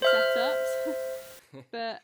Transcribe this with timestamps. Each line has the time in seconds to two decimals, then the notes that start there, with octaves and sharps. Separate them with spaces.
0.02 C5 E5 F6